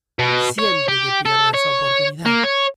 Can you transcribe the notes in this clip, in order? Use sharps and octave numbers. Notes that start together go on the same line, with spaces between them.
B2
C#5
G4
A4
C#5
A#3
C#5